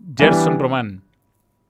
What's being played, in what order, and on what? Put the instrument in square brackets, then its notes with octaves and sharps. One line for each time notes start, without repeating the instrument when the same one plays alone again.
[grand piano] E3 G3 B3 D4 G4